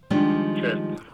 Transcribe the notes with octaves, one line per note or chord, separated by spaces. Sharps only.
D#3 F3 G3 G#3 D4